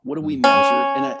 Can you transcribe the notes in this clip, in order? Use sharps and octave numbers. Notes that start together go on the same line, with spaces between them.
C#4